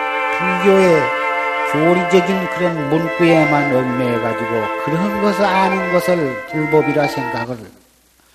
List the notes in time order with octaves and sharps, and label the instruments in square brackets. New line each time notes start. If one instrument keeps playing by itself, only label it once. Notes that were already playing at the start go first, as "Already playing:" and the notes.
Already playing: [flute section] D4 A4 C5 G5
F5
E5
F5
E5
E4 A4 C5 D5
E5
A5
G5
F5
A#5
A5
G5
A5
G5
E5
E5
E5
E4 A#4 F5
G5
G5
A5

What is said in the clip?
불교의 교리적인 그런 문구에만 얽매여 가지고 그런 것을 아는 것을 불법이라 생각을